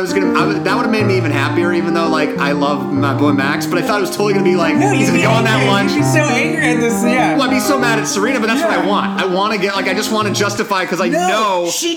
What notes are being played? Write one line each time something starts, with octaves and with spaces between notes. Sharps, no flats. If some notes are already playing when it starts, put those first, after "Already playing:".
D4
A#3
D#3
D#3
C4
G#3
A#2
A#2
F4
D4
G3
G3
G4
C4
A#4
F3
D4
G3
F4
A#2
D4
G3
D#3
D#3
C4
G#3
F4
D3
G3
D#3
D4
C3
C4
F3
C3
C3
C4
G3
F4
C3
D#4
A#3
D#3
D#3
A#3
G3
D#4
D#3
C4
G#3
G4
D3
G#4
D4
G#3
G#3
G#4
D4
G3
G3
G#4
D#4
G#3
G#3
C4
G#3
F4
A#2
G#3